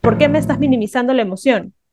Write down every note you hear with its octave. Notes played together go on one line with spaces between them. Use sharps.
D1 A1 D2 F3